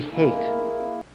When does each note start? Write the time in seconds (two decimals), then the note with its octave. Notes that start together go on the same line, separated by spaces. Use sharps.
0.12 G#3 A#3 E4